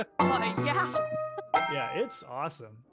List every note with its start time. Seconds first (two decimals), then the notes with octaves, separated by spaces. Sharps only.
0.19 F#2 F3 B3 A5 C#6 C7
0.57 B2
0.94 D#5 D#6
1.54 G5 A#5 E6 G6 C7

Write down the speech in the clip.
oh yeah, yeah, it's awesome.